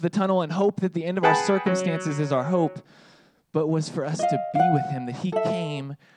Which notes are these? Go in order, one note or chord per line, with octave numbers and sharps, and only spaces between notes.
G#4 B4 F#5 G5 A5 B5
F#3
D#5 F5
F5 F#5
A4 E5